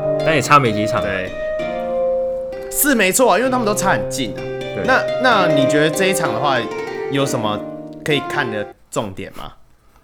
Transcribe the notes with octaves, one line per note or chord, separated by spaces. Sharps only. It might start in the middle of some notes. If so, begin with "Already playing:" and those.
Already playing: D3 G3 D4 F4 D#5
F5
D#5
D5
D#5
F3 A#3 F4 D5
G4
C3 F3 C4
G4
D5
D#5
F5
D#3 G3 D4 D#5
C5
D5
G4
F4
A4
A#4
A4
G4
D#3 A#3 D4 F4
F4
G4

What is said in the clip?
但也差没几场，对，是没错啊，因为他们都差很近啊。对，那那你觉得这一场的话有什么可以看的重点吗？